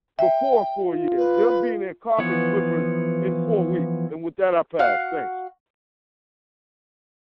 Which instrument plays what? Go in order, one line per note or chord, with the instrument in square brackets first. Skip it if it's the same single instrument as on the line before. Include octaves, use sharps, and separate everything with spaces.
[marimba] E5 [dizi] G5
[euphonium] F4
[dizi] B4
[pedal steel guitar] E3 F3 B3 C#5
[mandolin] F#4 F5 F#5 F6